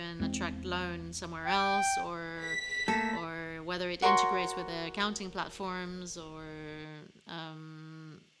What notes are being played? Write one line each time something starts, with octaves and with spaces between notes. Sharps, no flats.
E2 G#3 C4
G5
B6
A3 A#3 A4
F#4 A#4 C#5 C6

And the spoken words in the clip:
and attract loan somewhere else or or whether it integrates with the accounting platforms or um,